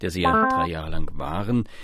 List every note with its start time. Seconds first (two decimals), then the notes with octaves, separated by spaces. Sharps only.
0.24 C4
0.33 A3
0.43 C4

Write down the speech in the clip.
der Sie ja drei Jahre lang waren.